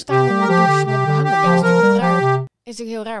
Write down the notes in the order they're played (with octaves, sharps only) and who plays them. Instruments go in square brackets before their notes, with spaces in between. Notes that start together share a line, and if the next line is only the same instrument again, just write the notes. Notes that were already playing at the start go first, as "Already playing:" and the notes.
[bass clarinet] C3 [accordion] G4
[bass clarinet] G3
[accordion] A#4
[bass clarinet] F3 [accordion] G4
[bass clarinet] D3
[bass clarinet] C3 [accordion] G4
[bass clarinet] D3
[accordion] G4
[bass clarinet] F3
[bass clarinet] F3 [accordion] A#4
[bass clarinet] G3
[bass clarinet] F3 [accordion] G4
[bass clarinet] C3